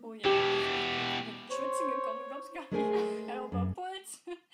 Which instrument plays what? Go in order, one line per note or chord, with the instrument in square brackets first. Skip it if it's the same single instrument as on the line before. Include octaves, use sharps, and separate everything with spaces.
[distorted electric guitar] B2 E3 [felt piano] G4
[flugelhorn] C5 [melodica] C#5
[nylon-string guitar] G#3 A3 G#4 A#4 C5 G#5
F#2